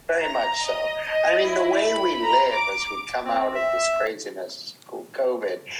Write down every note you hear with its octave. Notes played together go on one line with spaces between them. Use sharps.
A#5
D#5
D#5
E4
B5
A#5
D6
C4
E5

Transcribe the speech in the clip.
Very much so. I mean, the way we live as we come out of this craziness COVID,